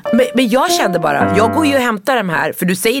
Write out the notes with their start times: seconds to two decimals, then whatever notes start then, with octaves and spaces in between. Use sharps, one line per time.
0.05 D5
0.68 F4
1.20 G2